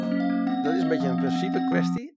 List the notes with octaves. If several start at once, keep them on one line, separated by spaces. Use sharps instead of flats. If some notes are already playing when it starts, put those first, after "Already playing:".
Already playing: F#3 A#3 C#4 C5 D#5
C#4
F5
A#3
C4 F#5
C4 F5
C4 D#5
F3 F5
C4
F#5
C4
C4 F#5
F3